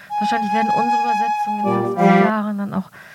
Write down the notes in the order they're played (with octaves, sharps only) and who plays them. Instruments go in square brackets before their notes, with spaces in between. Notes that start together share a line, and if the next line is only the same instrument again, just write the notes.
[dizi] G#5
[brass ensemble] A#2 G3 D5
[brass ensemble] F3 G3 [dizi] F5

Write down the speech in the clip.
Wahrscheinlich werden unsere Übersetzungen in 50 Jahren dann auch